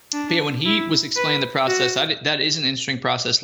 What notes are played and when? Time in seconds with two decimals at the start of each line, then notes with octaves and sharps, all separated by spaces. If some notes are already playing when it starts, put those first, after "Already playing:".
0.14 D4
0.66 E4
1.16 B4
1.68 F#4